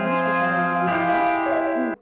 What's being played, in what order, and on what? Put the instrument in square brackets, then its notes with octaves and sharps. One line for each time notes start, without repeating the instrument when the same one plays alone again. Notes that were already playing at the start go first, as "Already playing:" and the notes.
Already playing: [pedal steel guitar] F3 C4 F4 G#4 C5 [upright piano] C#5 E5
[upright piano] F5
F5
F5
F5
[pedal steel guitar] G#3 E4 G4 [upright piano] F5
[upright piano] F5
C#5
E5